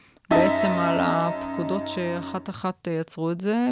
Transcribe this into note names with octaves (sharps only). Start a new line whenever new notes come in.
F#2 D#4 E5 A5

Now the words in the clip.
בעצם על הפקודות שאחת-אחת יצרו את זה.